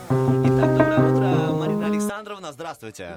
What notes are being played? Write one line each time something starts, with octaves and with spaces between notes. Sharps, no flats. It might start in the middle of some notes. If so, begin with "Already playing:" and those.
C3
C3
C3
D#4
D#4
C3
C4
D#3
D#3
G#3
G#3